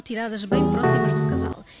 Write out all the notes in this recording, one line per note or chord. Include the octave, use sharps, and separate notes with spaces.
E2 G3 G#4
C3 A3 F#4
D3
F2